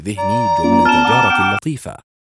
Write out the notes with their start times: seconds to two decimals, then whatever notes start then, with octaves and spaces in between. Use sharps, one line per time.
0.18 D5 A#5
0.64 A#3 C#4 F4 D5
0.85 B3 A5 F6 E7
1.05 F#5 D6
1.30 G5